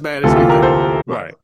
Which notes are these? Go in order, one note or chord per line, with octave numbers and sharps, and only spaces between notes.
D2 C3 E3 A#3 F4 A4
G4
F4 A4
G4 A#4
A4 C5